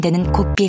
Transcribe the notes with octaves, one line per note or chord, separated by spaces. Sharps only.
D2